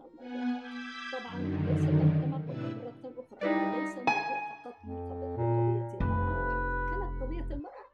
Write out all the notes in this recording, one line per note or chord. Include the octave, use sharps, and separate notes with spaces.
B3 F#5 G#5
D6 E6 G6 G#6 B6
F#2 D3 D#3
A2 C3 D4 E4 B4 E6
G3 D#4 E4 B4 D5
G#5
F2
A#2
F1 B4